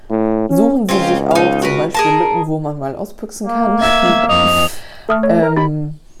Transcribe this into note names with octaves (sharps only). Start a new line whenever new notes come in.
A2
C#4
C#2 C4 C#4 F4
D#4 F5
F#4 A#4 B4
G#4 A#4 A5
A#3
E5 G#6
F2 D#5 F7
A3 A4 D#6 F6
C#5
A#4
D#4 G4 B5 A6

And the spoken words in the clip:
suchen sie sich auch zum Beispiel Lücken, wo man mal auspüchsen kann. ähm,